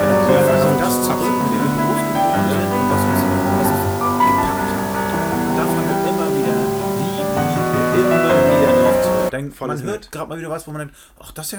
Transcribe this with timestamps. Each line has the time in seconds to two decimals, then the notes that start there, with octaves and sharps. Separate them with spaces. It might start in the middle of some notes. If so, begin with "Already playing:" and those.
Already playing: E1 G2 D5
0.10 F#3 D5
0.29 D3 C5
0.47 G2 E5
0.66 B3 F#5
0.85 B2
1.03 F#3
1.22 B3
1.40 D2
1.59 D3
1.78 E4
1.96 E4
2.15 D4 G5
2.33 G2
2.52 G2
2.71 B3
2.89 G1
3.08 F#2
3.27 F#2
3.46 G3
3.64 G1 A5
3.82 G1
4.01 B3 D6
4.20 F#2 B5
4.38 C2 A5
4.57 C2
4.76 C2
4.94 C2
5.13 E3
5.32 E2
5.50 C3
5.68 E3
5.88 G3 G5
6.06 G3
6.25 G3
6.43 D2
6.62 A2
6.80 G3
6.99 G3
7.18 D4
7.37 E2 F#5
7.56 B2
7.73 B2
7.92 B2
8.04 D5
8.11 E3 E5
8.29 F#2 C5
8.48 B3 D5
8.67 B3 C5
8.86 B1
9.04 F#3